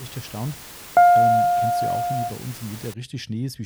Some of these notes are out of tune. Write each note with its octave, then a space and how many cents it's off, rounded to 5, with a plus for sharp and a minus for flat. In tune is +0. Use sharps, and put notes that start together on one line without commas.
F5 +15